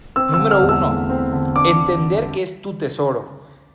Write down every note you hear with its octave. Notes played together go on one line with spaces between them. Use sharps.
C4 E6
E6
D3
F6
E2
E6
A3
C4
D3
D4 D6